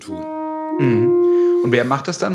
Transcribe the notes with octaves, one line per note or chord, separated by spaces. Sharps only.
D#4
F4